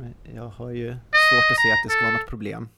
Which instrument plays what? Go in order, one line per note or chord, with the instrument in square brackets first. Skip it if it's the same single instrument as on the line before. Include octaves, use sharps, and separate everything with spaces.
[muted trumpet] D#5
A#5
A4